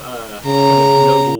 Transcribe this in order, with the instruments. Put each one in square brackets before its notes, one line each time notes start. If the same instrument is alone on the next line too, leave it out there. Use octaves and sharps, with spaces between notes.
[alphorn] C#3 [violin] A#5